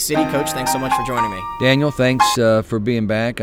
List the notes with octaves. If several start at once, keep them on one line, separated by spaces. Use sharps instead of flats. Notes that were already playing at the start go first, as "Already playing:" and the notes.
F2 D#3 D#5 G5
G5 A#5
G#5 C6
A#5 D6
G#5 C6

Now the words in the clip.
City. Coach, thanks so much for joining me. Daniel, thanks uh, for being back.